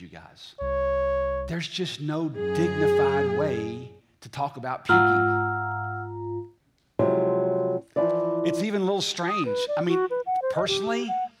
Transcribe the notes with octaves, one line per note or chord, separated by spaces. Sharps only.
C2 C#5
F#2 G#4
G#2 F4 F#5 A#5 E6 F6
C3 F3 F#3 G#3 E4
E3 F3 E4 D5
D#6
B4
D5
F#4
B4
F#5
C5
D#5
G4
F#5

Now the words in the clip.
you guys. There's just no dignified way to talk about puking. It's even a little strange. I mean, personally,